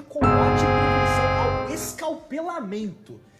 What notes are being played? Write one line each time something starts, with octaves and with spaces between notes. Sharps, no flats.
F#1 B1 G#2 C4 G#4 E6